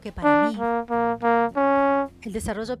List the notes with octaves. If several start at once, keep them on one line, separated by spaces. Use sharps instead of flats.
D4
A#3
A#3
A#3
C#4